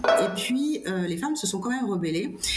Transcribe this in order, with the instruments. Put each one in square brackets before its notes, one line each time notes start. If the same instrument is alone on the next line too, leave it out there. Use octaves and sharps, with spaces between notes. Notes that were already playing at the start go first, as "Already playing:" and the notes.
[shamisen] B4 E5